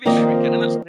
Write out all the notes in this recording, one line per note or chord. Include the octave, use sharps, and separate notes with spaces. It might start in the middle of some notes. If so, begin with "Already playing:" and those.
D#3 F3 A#3 C4 D5 D#5